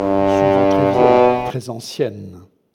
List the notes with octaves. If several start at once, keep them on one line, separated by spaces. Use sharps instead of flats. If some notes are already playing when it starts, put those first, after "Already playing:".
Already playing: G2
B2